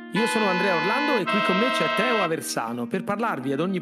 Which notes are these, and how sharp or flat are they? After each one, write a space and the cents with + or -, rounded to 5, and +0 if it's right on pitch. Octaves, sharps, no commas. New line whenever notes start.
B4 +0 A5 -30 C6 +0
D#4 +30 C5 +0 E5 +0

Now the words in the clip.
Io sono Andrea Orlando e qui con me c'è Teo Aversano per parlarvi ad ogni